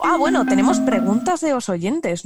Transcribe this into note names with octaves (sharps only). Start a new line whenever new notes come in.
E4
C4
C4
A3
A#3